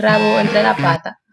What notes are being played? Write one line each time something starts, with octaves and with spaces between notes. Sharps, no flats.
E3 A5
E2 A#4
C#3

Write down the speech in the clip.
rabo entre la pata.